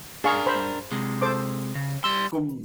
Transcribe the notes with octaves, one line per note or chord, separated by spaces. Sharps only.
D4 G#4 A#4 F5 C#6
C5 B5
C3 G#3
A4 C5 D6
C#3
G3 C6 E6